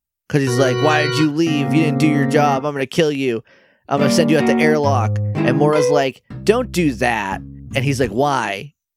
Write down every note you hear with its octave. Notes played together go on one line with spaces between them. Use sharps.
B2 F#4 A#4 B5 F#6
C#3 A#3 C4
G3 A#3 D5
A#3 F#4
G#2
D#3 G#3 E4
B4 C6
C2
C#2
D1
E4